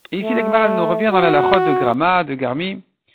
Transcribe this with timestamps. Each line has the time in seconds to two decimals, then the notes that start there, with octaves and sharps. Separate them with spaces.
0.22 A3
1.10 F#4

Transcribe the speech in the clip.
Et ici, l'Egmaral nous revient dans la lachot de Grama, de Garmi,